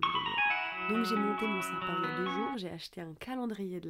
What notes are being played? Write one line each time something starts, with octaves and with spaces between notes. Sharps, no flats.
C#6
B5
A#5
G#5
E4 F#5
F#3
F#3
C#4
E4 C#6
F#3
F#3
B3
C#4 C#6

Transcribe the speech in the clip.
mood de Noël. Donc j'ai monté mon sapin il y a deux jours, j'ai acheté un calendrier de